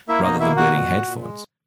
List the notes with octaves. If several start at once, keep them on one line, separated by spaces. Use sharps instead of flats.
A#3 E4 E5
B2 D#4 D#5
A#3 E4 E5
B2 F#4 F#5
A#2
A#2
A#2
G#3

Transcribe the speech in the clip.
rather than wearing headphones.